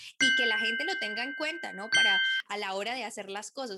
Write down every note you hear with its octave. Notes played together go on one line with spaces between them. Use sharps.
G6 C7 F#7
G6 C7 G7